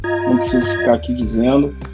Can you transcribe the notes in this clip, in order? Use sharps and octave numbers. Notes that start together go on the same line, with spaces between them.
F4 D#5 A#5 G#6